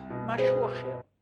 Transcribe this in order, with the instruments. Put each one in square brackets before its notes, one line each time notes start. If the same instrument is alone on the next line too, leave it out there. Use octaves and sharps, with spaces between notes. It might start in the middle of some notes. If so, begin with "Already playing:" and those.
Already playing: [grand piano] C2
B2
[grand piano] B3 [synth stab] G#4 C5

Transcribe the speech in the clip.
משהו אחר.